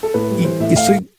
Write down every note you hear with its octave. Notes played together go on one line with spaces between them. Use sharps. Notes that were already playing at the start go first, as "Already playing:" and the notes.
A4
A2 B4
G3
E3 C5
A2 E5
A2 F5